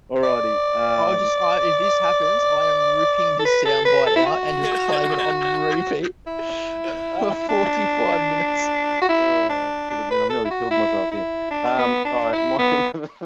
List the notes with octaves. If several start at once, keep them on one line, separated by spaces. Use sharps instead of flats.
D5
A4
B4
A4
B4
A4
E4
F#4
E4
D4
F#4
E4
D4
D4
B4
A4
E4
F#4
E4
E4
D4
B3
D4
E4
B3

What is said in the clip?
Alrighty. Um, I'll just, I, if this happens, I am ripping this soundbite out and just playing it on repeat for 45 minutes. Oh shit, man! I've nearly killed myself here. Um, all right, my,